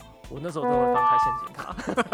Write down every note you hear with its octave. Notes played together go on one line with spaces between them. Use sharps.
B3
A5 D6